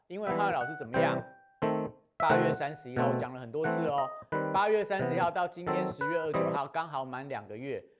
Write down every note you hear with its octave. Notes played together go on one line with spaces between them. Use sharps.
E3 G3 B3 E5
F#5
C3 E3 G3 C4 G5
D#3 A3 C4
E5
C3 D#3 A3 C4 F#5
B2 A3 C4
E3 A3 C4 F#5
D#5
D#3 G3 C4 B4
C3 E3 B3
D#3 F#3 C4 A4
B4
E3 G3 C4 D#5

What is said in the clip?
因为汉老师怎么样？八月三十一号我讲了很多次哦，八月三十号到今天十月二十九号刚好满两个月。